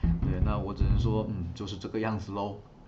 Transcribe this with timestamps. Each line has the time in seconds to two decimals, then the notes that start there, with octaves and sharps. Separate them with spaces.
0.03 E3
0.22 C#3
0.42 C#3
0.81 B2
0.90 A2
1.00 B2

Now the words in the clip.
对，那我只能说，嗯，就是这个样子喽。